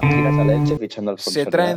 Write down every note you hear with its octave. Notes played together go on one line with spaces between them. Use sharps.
D3